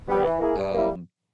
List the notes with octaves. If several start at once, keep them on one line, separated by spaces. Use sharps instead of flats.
G3 B3 G4
E3
A#3 E4 G#4
G2
G3 A#3 E4